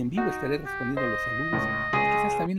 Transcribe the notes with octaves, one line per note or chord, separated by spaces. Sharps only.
D#4 F#4
G4
C5 D#5
C#2 A2
C#2 G#4